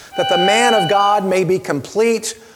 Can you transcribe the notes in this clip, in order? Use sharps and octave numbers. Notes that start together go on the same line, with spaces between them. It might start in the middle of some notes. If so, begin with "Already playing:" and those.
G5 F#6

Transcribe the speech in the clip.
that the man of God may be complete,